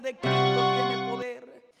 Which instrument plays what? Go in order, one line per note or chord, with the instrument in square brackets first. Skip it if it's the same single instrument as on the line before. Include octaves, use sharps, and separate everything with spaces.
[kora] C3 G3 [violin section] F4 F#5 C#6